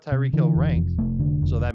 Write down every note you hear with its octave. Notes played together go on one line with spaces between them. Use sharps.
C3
D3 E3
F1
F2
F1 A3
D3
F1